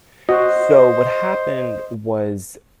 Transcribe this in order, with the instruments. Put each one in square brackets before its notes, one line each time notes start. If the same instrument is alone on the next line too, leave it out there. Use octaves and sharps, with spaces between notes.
[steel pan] F#4 [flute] C5 [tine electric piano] D#5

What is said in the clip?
So what happened was